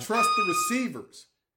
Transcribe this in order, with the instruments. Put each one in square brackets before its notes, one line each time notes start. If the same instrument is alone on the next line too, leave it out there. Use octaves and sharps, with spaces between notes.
[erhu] D#6